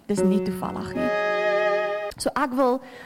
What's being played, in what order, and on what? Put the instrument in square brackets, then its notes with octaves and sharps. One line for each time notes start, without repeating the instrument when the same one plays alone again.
[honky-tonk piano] F#3
[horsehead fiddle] G#4 D#5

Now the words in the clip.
Dis nie toevallig nie. So ek wil